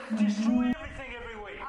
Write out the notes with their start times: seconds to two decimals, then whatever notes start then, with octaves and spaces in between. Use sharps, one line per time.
0.10 A3
0.18 G#3
0.37 A3
0.48 B3